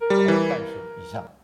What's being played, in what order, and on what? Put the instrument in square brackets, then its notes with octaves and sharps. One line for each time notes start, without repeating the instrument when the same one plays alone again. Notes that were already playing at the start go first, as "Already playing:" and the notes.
Already playing: [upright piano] A#4
[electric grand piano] G3
E3